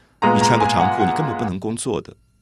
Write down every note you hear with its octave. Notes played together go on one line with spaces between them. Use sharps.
A#2 G#3 B3 A#5
A#5
G#5
F#5
F#5